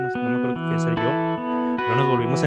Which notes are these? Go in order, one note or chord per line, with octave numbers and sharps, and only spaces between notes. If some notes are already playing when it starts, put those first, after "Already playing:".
Already playing: F#4
B3
E3
E3 E4 A4
B3
B3 F#4 B4
E3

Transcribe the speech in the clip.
no, me acuerdo qué fue a hacer yo. Luego nos volvimos a